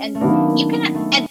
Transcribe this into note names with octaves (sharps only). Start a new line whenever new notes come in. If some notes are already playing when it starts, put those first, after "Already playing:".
Already playing: C#4
A3
D#3 F#3 A#3 B3 D4
A3